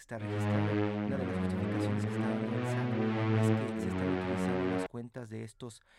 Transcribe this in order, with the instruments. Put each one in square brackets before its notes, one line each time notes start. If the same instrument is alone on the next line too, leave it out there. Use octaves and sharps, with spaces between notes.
[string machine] G#2
F#2
G#2
A2
B2
A2
F#2